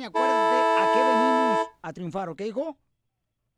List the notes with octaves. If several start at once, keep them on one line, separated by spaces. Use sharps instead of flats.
E4 A4